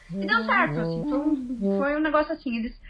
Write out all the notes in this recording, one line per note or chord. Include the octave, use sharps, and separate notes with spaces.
E3
G3
B3
A3
B3
D3
E3
D4
G3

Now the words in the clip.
E deu certo, assim, foi um, foi um negócio assim, eles,